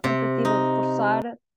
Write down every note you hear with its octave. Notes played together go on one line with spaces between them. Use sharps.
C3
D#4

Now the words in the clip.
tentativa de forçar